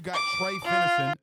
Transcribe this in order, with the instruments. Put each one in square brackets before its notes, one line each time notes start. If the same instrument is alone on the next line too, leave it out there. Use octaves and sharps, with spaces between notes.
[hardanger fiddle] D6
F4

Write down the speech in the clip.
got Trey Finnison,